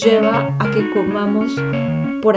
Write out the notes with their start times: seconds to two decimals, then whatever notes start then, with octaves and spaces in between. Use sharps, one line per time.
0.02 G#3 C#5
0.13 D#5
0.18 C#4 C#5
0.34 C#3 C#5
0.48 C#3
0.64 G#3 A#4
0.79 D#4 F#4
0.96 D#4
1.11 G#3
1.27 C#4
1.41 C#4
1.57 C#3 A#4
1.73 A#3 C#5
1.88 D#3
2.04 C#4